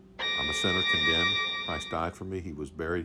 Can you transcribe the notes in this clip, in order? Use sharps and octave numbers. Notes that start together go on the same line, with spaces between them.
D6 A#6